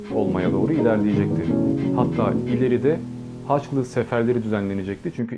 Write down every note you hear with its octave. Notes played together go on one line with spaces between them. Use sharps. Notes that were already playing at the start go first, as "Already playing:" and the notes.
Already playing: G#3
C#4 F#4 C#5
E2
C#3 E3 G#3 B3
G#3
D#4 G#4 B4
G#2
D#3 G#3
E2
B2 A3 C#4 E4
C#3
F#3 C#4
E2
B2 A3
B2
G#3